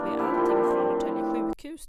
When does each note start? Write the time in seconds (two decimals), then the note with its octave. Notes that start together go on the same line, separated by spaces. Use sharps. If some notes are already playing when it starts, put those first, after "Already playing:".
Already playing: G2 E3 A#3 D4
0.19 A#2 F3 E4 G4
0.34 E4 G4
0.49 A#3 D4
0.64 C4
0.79 A2 E3